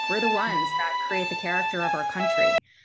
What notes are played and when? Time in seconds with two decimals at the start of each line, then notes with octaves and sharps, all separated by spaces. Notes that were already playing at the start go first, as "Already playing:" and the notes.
Already playing: A5
0.40 B5
1.12 A5
1.48 A5
1.83 G#5
2.19 E5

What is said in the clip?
We're the ones mm-hmm. that create the character of our country.